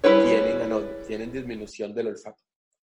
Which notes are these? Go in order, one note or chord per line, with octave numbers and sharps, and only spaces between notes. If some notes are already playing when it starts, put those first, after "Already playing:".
G3 E4 G#4 B4 C#5